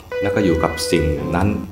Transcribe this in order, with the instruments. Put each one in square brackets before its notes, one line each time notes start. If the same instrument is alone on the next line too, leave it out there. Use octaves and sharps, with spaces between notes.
[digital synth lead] B4
[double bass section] F3 F#3 C4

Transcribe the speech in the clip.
แล้วก็อยู่กับสิ่งนั้น